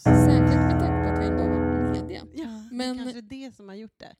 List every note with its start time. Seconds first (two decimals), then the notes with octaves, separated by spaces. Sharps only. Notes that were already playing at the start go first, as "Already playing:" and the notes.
0.06 B1 E2